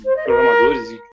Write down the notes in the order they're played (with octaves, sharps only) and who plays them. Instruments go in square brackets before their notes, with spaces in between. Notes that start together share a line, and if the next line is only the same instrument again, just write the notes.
[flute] C5
D#5
A#4